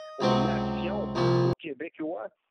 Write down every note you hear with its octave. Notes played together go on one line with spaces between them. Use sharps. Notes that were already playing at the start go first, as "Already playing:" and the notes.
Already playing: D#5
C#2 C3 F#3 C4
C2 A#2 F3